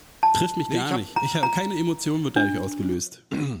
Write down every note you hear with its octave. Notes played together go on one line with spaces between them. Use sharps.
A5
A#5
A#5
D4